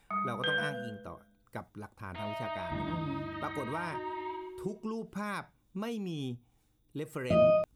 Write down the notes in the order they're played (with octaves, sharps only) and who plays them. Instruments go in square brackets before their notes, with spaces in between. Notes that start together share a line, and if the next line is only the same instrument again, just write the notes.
[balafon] G3
B4
G#3
[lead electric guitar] D#4 [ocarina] E5
[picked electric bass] D2 G2 [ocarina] E4
[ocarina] F#4
[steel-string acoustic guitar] D#5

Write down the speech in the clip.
เราก็ต้องอ้างอิงต่อกับหลักฐานทางวิชาการใช่ไหมอืมปรากฏว่าทุกรูปภาพไม่มี reference